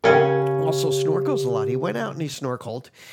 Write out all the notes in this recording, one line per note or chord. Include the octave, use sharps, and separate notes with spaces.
C#3 C#4 G4 A#4 F#5 G5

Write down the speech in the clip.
also snorkels a lot. He went out and he snorkeled,